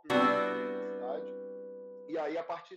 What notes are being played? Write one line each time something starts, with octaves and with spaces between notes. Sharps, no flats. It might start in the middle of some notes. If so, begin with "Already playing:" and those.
G3 B3 C4 D4 E4 F#4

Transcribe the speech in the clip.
com ênfase em publicidade e aí, a partir